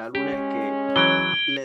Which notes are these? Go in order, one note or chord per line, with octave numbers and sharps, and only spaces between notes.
G#3 C#4 G4
E3 F#3 G#6 D7 G7